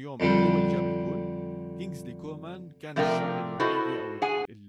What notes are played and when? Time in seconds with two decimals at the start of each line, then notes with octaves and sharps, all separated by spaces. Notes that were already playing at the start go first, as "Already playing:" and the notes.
0.20 F2 D3 G3
2.96 C3 F3 A3 D4 A#4 G5
3.60 E4 F#4 A4 C5 D#5
4.22 G#4 F#5 G#5